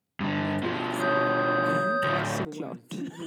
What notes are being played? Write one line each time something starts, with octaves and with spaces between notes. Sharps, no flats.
G2 D3
B2 F3
C#5 D#6 G6
D2 A2